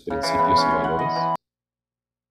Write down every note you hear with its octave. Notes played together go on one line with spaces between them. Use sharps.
C#3
E3
B3
C#4
C6
F#5
D#5
E3